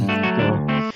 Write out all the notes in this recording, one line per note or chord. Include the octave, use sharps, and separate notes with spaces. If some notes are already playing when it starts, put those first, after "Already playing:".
Already playing: G2
A3 F#4
F#3 F#4
D2 D4
D2
A3 C4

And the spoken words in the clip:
ja.